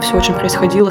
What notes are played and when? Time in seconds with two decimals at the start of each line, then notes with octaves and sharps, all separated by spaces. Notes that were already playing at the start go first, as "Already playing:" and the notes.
Already playing: D3 F#3 A#3
0.13 A#4
0.33 G3
0.53 C#4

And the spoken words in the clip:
все очень происходило.